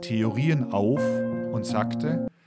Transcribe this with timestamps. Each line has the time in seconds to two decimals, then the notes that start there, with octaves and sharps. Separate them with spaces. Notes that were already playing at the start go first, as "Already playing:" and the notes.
Already playing: F3
0.24 C#4
0.60 A#3
0.96 A#2 C5
1.32 F3
1.69 A#2
2.06 C4